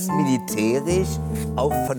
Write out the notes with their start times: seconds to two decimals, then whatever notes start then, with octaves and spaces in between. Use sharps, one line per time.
0.09 F#3 A5 C6
0.50 A3
0.90 D#2
1.30 A3
1.71 C3 D#5 F#5